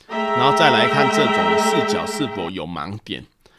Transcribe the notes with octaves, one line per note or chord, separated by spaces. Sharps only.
G#3 A3 E5 G5 A#5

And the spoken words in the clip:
然后再来看这种视角是否有盲点，